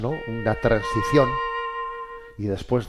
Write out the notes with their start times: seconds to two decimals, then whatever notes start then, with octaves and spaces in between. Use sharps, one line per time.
0.09 A#4
0.83 C6